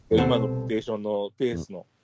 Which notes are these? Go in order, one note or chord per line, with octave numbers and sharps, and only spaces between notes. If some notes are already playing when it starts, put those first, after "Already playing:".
C2 B2 C4 A4 C5 F#5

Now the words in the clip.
う ん今のローテーションのペースの。